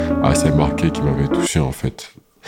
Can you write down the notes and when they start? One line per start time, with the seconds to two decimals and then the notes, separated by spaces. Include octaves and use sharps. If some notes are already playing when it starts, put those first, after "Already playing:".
Already playing: E2 D4
0.10 C#4
0.21 E2
0.34 D4
0.58 A3
0.95 A3
1.31 F3 C#4 E4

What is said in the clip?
assez marqué qui m'avait touché en fait.